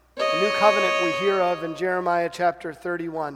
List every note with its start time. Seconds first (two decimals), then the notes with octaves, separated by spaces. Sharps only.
0.17 C#5 D#5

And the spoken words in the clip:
A new covenant we hear of in Jeremiah chapter 31.